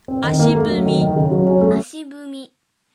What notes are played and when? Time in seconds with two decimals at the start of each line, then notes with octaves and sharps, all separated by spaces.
0.08 C4
0.24 D#3
0.39 A#3
0.55 A3
0.70 F#3
0.86 D#3
1.01 D#3
1.16 C#3
1.31 F#3
1.46 C#4
1.61 A3